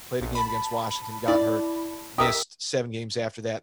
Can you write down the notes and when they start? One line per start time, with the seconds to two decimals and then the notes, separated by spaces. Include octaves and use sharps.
0.21 A#1
0.35 A5 B5
1.28 E4 D5
2.18 G4 A#4 E5 D#6